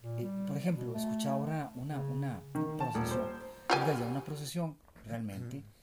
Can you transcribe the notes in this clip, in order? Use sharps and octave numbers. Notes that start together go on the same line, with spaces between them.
A#2
G3
B2
A3
C#3
D#3
A5
D#1
C5
F4 G4 G#5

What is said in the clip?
eh, por ejemplo, escuchaba ahora una, una procesión. Edgar, ya una procesión realmente